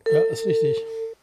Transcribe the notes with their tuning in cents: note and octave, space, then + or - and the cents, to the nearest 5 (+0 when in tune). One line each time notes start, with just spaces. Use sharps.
A4 +40